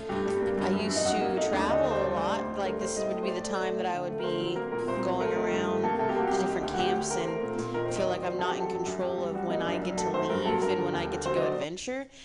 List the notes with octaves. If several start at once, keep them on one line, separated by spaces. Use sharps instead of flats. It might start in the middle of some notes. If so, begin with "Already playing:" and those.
Already playing: A3
G2 G4
G3
A#3
G2
F#2
F#2
D#4
F#2 F#4
A#3
A3 D#4
D#2 D4
D3 D#4
D#2
C5
G3 D5
D2
D2 C5
G3
A3 A#4
A2 C5
A2 D#5
A3
C5
A3 D5
A3
A3
A2
D3
A3
A#4
D3 C5
F#3
A#3 A#4
A#2 A#4
C2 C5
C2
A3 A#4
D#3
G2
A3
A#3 A4
C3 A4
G4
A#3 F#4
C2 G4
D#3
D2
F#4
D2 G4
D2
A3 A#4
C5
A3 A#4
A#2
A#2
D#3 A#4
C5
D#2
D#5
F#3 D5
F#3 C5
F#2 A4
F#4
G4
F#2
A4
F#3
F#2
F#2 G4
G3
G3 F#4
A#3 D#4
F#2 D4
F#3
A3 A4
F#2 C5
G2 A#4
F#3 A4
G2 A#4
D3
D#2
D3
F#3 C5
D#5
D5